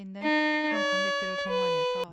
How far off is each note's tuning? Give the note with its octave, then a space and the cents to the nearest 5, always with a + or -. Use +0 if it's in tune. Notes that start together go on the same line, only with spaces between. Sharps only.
D#4 -40
C#5 +40
B4 +15